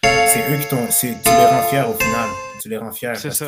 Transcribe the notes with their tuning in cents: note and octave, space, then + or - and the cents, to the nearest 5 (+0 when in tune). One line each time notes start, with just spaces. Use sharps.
A4 +0 C#5 +0 F5 +0
F4 -20 A4 +0 D#6 -25
C5 +0 A5 -15